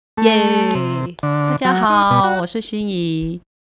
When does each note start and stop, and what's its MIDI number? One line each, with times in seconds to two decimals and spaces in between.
0.17 0.74 57
0.75 1.05 48
1.23 1.56 50
1.65 1.84 54
1.90 2.02 63
2.10 2.20 47
2.24 2.39 66